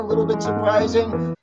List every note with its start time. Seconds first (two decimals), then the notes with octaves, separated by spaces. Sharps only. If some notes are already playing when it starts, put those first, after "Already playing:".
Already playing: F2
0.10 E3 C#4
0.33 G#3
0.45 G#2
0.56 A3
0.78 F2 A#3
1.13 E3 B3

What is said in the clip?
little bit surprising.